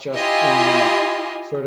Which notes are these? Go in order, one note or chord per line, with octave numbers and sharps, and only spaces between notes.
E4 F4 G4 D#5 G#5